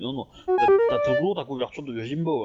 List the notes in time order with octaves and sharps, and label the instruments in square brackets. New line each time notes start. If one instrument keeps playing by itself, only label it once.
[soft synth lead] F#4
G#5
G4
A#4
D5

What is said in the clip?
Non, non. T'as- T'as toujours ta couverture de Yojimbo.